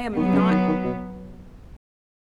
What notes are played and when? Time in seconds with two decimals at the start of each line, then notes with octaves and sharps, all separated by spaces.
0.16 D#3 F#3 B3
0.33 C#3
0.50 D#3
0.67 D#3
0.84 B2